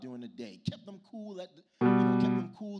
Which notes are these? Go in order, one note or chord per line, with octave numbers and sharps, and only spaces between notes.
B2 G3